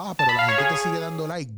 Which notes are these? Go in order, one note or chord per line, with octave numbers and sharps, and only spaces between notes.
A5
B5
F5
C#5
G#4